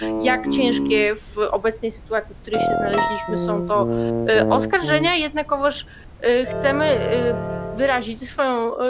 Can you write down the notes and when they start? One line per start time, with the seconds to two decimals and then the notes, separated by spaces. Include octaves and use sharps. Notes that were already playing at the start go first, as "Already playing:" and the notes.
0.01 A2
0.45 C#2
2.53 E1 F5
2.93 E5 A#5
3.28 F3
3.75 A#2
4.35 A2
4.82 D3
6.44 C#2 G#2 F3 G4 A4 D#5 E5